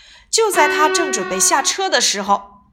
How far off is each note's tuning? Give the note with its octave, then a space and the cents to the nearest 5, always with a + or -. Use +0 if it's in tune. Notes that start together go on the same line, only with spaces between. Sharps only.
F#4 +30
F#4 -25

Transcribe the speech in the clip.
就在她正准备下车的时候，